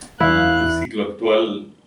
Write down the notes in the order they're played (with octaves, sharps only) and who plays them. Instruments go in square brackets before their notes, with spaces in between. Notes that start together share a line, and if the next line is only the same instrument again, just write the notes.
[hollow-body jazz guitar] E2 E3 [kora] E4 [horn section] E5 F5 [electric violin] F#6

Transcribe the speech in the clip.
El, el, ciclo actual